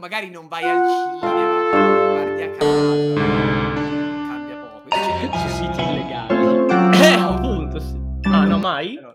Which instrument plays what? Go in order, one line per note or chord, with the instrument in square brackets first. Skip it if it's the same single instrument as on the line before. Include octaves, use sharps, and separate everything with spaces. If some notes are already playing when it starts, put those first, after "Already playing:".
[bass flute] F4 [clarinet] F#5
[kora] F4 G5 [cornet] A4
[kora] G2 C5
[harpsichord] D3
[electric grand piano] C2 G#2
D4
[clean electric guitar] G3 F#4 D5 D#5 A#5
F2
C2 F2 C3 F3 E4 G#5
B1 C#3 B3 E4 G#5
[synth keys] A3 C4 C#4 F4 C5 C#5
F#3 F4 F#5 G5 D6 E6
C2
G3 D4 A6 E7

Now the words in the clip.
magari non vai al cinema, lo guardi a casa, però cambia poco. Invece su siti illegali. Eh, no, appunto, sì. Ah, no, mai?